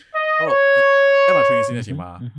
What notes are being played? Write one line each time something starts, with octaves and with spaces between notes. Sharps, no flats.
D#5
C#5